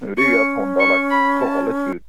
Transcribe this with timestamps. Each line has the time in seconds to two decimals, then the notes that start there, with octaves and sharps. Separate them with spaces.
0.18 C#4 C#6
0.79 C#6
1.10 B5
1.41 A5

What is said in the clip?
nu det är ju att Honda har lagt galet bud